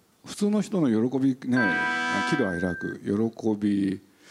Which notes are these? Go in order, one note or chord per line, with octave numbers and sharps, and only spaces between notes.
B3 E4 G6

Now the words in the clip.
普通の人の喜びねあ喜怒哀楽喜び